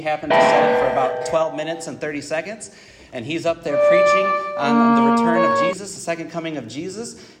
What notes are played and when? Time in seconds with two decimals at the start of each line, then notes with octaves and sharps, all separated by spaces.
0.30 B4 D#5 E5 G5 A5 B5
3.71 D5
4.63 A#3
5.35 C#5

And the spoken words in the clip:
happened to set it for about 12 minutes and 30 seconds and he's up there preaching on the return of Jesus, the second coming of Jesus.